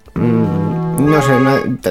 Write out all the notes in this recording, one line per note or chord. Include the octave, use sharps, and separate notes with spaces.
B2 E3
G#3 G#4 C#5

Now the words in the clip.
mm, no sé, no-